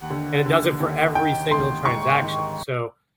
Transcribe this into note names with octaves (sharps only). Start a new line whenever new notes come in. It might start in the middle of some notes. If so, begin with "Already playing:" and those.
Already playing: D#2 F#5
D3
D3
D#2
D#3 G5
G#1 C6
G#2 C#6
D#3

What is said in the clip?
And it does it for every single transaction. So,